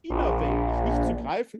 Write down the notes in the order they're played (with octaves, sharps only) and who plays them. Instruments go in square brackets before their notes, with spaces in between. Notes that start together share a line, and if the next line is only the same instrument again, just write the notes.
[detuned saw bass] A#1